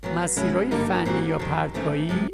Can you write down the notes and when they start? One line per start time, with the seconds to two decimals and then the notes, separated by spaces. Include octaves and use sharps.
0.03 A#2 F#3 B3
0.36 B2 G#3 C#4 E4
0.71 G2 D3 G3 A#3 D#4
1.05 A#2 G3 C4 D#4 F#4
1.39 F2 C3 D#3
1.74 C#3 E3 A3 C4 D#4
2.09 C3 F3 G#3 C4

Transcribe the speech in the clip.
مسیرهای فنی یا پرتگاهی